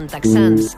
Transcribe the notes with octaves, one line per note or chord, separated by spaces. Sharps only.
A2